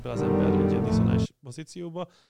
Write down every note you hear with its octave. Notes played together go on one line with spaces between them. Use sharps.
F#2 B2 D3 D#3 G3
A1 F2 A3